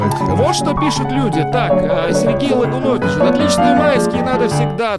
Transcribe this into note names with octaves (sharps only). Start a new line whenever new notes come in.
C#2 B5
A5
C#3 F#3 B5
G#5
C#2 F#5
G#5
C#3 F#3
B5
D2 C#6
A5
B5
C#3 G#3 A5
F#5
D2 G#5
C#3 G#3 F#5
D2 F5
D3 F#3 A3 C#5
D2 C#5
B4
D3 F#3 A3
C#5
C#2 C#5
B2
A3
C#2
B2 A3
F#2 B4
F3 B3 C#5
F#2 D5
F3 B3 F5
F2 D5
F3 G#3
F2
F3 G#3
D2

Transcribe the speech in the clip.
Вот что пишут люди. Так, э, Сергей Лагунов пишет. Отличные майские надо всегда.